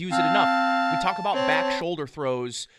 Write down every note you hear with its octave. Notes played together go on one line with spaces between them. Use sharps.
C4 F5 A5
C4 C#5 A5